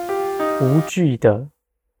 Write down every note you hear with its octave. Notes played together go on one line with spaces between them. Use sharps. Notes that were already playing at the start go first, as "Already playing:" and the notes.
Already playing: F4
G4
D#4